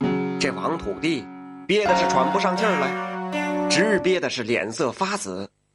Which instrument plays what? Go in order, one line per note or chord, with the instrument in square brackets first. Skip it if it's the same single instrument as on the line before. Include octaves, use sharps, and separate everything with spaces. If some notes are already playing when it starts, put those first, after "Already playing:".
[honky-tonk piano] C#3 F#3
[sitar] F2 G#2 [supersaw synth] F#3 F#4 [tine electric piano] F5 A#5
[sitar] G3 A#3
D4